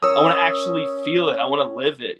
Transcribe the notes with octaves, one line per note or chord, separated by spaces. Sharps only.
C#4 A#4 C#5 D#6 E6